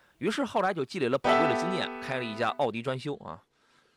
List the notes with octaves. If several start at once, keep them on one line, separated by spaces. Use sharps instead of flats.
B3 G4 A4 E5